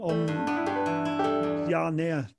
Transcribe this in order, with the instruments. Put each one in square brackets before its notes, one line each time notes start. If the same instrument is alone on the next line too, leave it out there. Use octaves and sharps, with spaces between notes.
[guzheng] G3 [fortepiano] A3
[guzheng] G2
[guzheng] B3 [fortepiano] D4
[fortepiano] E4
[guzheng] G2 [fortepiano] G4
[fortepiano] B4
[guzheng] E3
E4
[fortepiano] G4
[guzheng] G3 [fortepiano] A4
[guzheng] E2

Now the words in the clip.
om ja, nee.